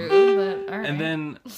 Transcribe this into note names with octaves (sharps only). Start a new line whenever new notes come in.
G4